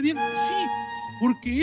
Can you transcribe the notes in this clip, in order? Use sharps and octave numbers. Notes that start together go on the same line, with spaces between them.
A#3 G#5
A#5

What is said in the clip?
bien, sí, Porque